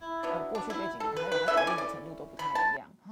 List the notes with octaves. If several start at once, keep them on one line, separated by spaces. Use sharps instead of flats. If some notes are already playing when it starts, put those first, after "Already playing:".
Already playing: E4
F#3 B3 D4
D4
E4
A4
B4
B4
E3 A3 C#4 E5
G#5
D5
D5
B5
A5